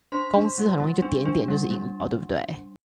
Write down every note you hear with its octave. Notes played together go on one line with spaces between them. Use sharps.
D4 C5 C6
D4
G3
G3
D4
D4
G3
G3